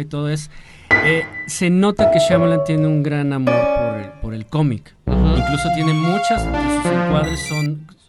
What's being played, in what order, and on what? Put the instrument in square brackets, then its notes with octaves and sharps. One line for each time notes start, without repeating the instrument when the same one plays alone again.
[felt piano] B6
E5
C#5
[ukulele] C#4 D5
[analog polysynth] B1
F5
C#6
F5
A1
D4
F3
C#2
B6
D7